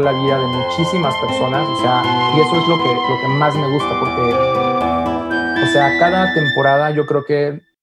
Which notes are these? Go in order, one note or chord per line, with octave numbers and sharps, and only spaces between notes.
F2 C6
C4
F2
F2
A3
C4
E4 C6
E4
B2
B3
E4
B3
G3 B5
G3
C6
G3
E2 D6
E2
C3
B3
E2
E4
E2 G6
E4 A6
E2 B6
E2 A6